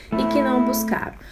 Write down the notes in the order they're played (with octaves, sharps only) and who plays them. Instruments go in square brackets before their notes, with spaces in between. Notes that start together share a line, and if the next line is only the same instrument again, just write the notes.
[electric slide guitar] A3 C4 [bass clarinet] E4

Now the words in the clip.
e que não buscaram.